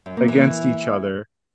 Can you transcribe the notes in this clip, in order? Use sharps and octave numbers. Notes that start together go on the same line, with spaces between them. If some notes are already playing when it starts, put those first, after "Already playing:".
F#2
A#3
E3